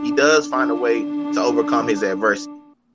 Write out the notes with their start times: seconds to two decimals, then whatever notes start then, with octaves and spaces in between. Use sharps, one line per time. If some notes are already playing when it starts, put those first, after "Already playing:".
Already playing: D4
0.52 D4
0.85 D4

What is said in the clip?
He does find a way to overcome his adversity.